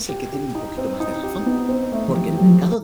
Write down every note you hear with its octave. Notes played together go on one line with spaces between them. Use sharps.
G4
G4
D#4
C4
D#4
G4
B3 D#4
C4
A3
E3
F3 G4
E3
F#3 G4
F3